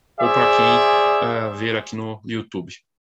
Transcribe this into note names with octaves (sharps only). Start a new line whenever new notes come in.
G#4 C5 D5 E5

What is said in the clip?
ou para quem uh, ver aqui no YouTube.